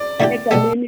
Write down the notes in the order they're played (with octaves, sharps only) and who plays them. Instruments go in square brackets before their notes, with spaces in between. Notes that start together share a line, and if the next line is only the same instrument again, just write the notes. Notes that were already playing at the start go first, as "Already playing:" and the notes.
Already playing: [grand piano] D5
[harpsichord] D3 A3 E4 G4
[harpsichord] B2 G3 B3 [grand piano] A4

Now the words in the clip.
egameni